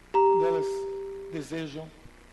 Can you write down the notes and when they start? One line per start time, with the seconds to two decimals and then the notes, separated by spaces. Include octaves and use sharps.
0.14 G4 A#5